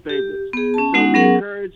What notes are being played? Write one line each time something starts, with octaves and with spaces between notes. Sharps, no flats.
G4
B3 G#4
C#4 A5
G#3 B3 C#4 D#4 F#4 F#5
F#3 B3 C#4 G#4 A#4 F#5